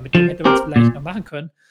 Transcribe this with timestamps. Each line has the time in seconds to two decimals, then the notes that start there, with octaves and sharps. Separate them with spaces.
0.15 F3
0.45 C4 G4 A#4
0.76 A#2